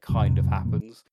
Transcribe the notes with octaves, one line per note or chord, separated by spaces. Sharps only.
F2 A2 C3 F#3
A#2 E3